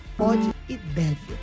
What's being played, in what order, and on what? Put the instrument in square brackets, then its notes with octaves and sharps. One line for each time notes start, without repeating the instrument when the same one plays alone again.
[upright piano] G3 A3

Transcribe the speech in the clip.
Pode e deve.